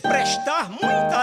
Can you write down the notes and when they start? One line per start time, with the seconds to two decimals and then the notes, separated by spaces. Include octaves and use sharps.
0.04 D#2 D#3 G3 G5
0.82 D#2 D#3 G#3 G5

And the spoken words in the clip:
prestar muita